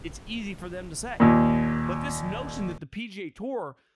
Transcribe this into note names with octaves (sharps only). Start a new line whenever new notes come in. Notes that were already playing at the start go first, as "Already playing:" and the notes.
D#2 A#2